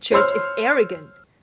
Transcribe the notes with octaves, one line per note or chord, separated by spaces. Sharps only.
C5 C#5 C6 E6 F6